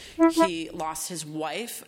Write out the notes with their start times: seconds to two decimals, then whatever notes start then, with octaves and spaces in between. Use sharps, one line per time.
0.18 E4
0.36 E4